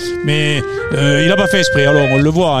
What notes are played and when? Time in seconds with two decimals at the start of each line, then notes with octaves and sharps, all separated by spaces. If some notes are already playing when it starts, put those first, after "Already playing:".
Already playing: F4
0.54 G4
0.78 A#4
1.02 C5
1.99 D#5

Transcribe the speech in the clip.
Mais euh, il n'a pas fait esprit, alors on le voit.